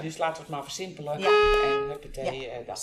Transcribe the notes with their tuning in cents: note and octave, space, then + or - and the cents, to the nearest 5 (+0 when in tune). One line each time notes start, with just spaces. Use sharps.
G#4 +15